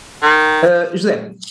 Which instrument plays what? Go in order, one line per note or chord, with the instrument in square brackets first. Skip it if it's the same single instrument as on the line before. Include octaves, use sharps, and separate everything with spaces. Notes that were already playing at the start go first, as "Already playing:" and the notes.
[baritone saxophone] D#3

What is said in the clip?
Uh, José,